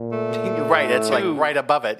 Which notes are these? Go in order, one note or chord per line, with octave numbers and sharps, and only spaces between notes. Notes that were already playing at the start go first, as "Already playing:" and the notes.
Already playing: A#2
A3
A2